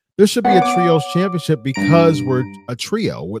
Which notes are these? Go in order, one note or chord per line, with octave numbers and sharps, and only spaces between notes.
B3 C#5 F#5
D6
G2 A#5 D7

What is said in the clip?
there should be a trios championship because we're a trio.